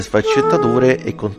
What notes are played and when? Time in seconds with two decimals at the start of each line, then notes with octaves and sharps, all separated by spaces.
0.23 A4
0.34 G#4
0.43 A4
0.54 G#4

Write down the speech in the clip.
sfaccettature e con